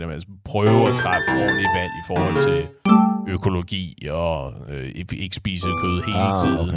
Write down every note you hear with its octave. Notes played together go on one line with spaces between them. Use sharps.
C3
B2
G6
A6
C2
A6
A5
D#2
C#3
G3 A3
E2 D6
E5
C3 E3 G4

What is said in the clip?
der med at prøve at træffe ordentlige valg i forhold til økologi og øh, ikke spise kød hele Ah, tiden